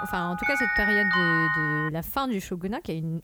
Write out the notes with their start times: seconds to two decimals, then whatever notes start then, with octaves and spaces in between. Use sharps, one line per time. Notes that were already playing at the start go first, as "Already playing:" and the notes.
Already playing: G#5 D#6 F#6
0.43 G#5 D#6 F#6 C#7
0.60 A#6
0.76 A#6
0.93 A#6
1.11 C6 D#6 F#6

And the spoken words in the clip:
Enfin, en tout cas, cette période de, de la fin du shogunat, qui a une-